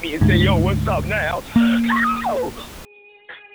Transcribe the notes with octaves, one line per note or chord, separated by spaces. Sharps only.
D2 G#2
A#3